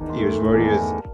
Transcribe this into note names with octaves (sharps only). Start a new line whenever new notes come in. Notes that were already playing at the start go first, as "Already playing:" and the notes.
Already playing: E2 D#3
A3
E2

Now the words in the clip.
e os Warriors